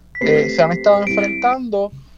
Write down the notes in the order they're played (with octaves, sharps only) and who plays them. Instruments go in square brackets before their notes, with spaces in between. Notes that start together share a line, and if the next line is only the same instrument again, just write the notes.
[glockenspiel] B6
[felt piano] A3 C4 G4 B4 [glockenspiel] C7
[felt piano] G3 C4 E4 [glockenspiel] D7